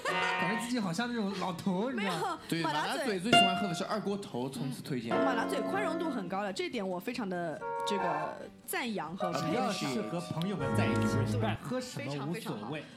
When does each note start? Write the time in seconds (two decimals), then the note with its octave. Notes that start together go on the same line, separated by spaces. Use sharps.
0.08 F3 F#3 A#3
3.33 F5
5.11 F#3 A#3 C#4 F4 A4 E5 E6
7.61 A#4 C#5
7.99 F4 G5 A5
9.20 D#5 F#5 D6
10.59 G#1 A2 C#4 A#4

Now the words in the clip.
感觉自己好像那种老头，你没有知道吗？对，马达嘴马拉嘴最喜欢喝的是二锅头，从此推荐。马达嘴宽容度很高的，这点我非常的这个赞扬和只佩服。要是和朋友们在一起，Respect 喝什么无所谓。